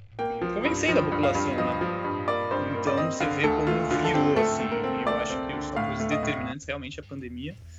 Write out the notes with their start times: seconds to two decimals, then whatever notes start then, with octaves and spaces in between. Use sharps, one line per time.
0.19 A#3 G5
0.41 F3
0.65 G2
0.88 F3
1.12 G2
1.23 F5
1.35 G2
1.58 F3 D#5
1.81 F3
2.04 G2
2.28 A#3 D5
2.51 G2 C5
2.74 A#3
2.87 D5
2.97 C4 D#5
3.20 D3 F5
3.44 D2 A4
3.67 A3 F4
3.90 D3 F4
4.04 A4
4.14 C4 G4
4.36 A3 A4
4.60 A3
4.71 A#4
4.84 C4
5.06 A3 D5
5.30 C4
5.53 D3
5.76 A2 F5
6.00 A3
6.11 D#5
6.23 A2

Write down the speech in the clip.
convencendo a população, né? Então você vê como virou assim. Eu acho que os fatores determinantes realmente é a pandemia.